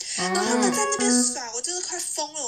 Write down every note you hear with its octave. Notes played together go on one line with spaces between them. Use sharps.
F#4
B3
C#5
B3